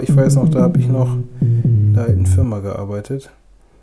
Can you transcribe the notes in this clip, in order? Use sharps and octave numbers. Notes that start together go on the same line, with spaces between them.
C#3
C#3
D#3
F3
B2
A#2
A#2
G#2
F#2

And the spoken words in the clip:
Ich weiß noch, da habe ich noch in der alten Firma gearbeitet.